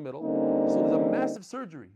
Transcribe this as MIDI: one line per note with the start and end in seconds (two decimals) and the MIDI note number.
0.22 1.33 50
0.22 1.33 55
0.22 1.33 58
0.22 1.33 60
0.22 1.33 61
0.22 1.33 63